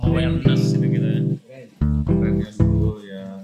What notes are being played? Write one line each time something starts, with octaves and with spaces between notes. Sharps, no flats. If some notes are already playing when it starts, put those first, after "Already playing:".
F#1 E3
B2 D3 E3 G3
D2
F1 E3 G3
C#2 G#2 E3